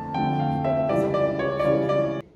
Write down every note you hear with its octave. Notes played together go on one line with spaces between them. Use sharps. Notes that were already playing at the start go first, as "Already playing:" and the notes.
Already playing: F2 D3 A3 A5
F2 D3 A3 G5
F5
E5
C#2 C#3 E3 G3 D5
D5
C#5
D5
C#2 C#3 E3 G3 C#5
D5